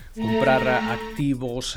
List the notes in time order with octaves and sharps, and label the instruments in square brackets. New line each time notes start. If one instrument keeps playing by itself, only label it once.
[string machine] A3 A#5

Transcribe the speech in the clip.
comprar activos